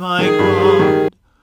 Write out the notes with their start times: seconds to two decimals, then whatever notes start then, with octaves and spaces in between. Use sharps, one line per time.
0.19 D#3 G#4
0.39 G2
0.59 G3 G#4
0.79 D#3